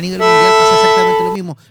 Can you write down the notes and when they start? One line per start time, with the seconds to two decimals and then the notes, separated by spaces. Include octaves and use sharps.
0.21 A4 E5 B5